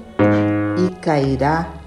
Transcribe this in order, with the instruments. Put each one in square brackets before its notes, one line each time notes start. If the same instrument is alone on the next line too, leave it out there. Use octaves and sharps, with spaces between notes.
[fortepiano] G#2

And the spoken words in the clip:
e cairá